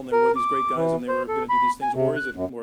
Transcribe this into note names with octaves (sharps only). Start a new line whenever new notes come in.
A#4
D6
E3
C5
A4
B5
G#5
C3
F#6
F#2